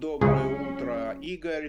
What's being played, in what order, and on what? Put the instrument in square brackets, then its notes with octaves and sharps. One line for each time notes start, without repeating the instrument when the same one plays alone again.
[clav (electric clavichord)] C#2 G#3 [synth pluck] C#3 G#4 [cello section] F#3 C#4